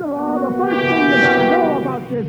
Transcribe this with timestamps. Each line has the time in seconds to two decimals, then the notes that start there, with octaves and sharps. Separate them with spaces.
0.12 A#3 B3 F#4
0.68 E3 G4